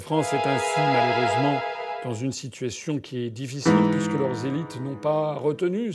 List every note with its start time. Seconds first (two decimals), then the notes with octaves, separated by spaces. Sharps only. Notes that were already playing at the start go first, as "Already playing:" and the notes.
0.13 G#4 A#4 B4 E5 F5 G#5
3.65 G#2 E3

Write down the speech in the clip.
France est ainsi malheureusement dans une situation qui est difficile puisque leurs élites n'ont pas retenu